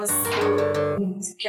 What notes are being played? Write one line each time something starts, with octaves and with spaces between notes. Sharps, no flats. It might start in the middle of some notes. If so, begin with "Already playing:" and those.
G2 F#4
G2 A#4
G2 C#5
D3
D3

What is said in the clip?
as que